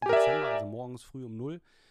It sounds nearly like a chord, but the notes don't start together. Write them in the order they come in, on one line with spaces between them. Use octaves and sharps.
G#5 G4 A#4 E5 D5